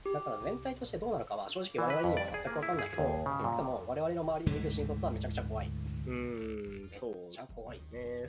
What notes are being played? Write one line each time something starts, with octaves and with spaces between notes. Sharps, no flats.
G4
E3
B4
F2
D5
G#4
A#3
E4
G#4
D#2
C#3
A#2
D2 G#2 D3 E3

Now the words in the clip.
だから全体としてどうなるかは正直我々にも全くわかんないけど、少なくとも我々の周りにいる新卒はめちゃくちゃ怖い。うーん、そうめっちゃ怖いね。